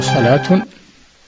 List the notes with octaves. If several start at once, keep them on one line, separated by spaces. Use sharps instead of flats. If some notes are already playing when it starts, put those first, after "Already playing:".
Already playing: C3 G3 G#5
G5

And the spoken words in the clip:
صلاة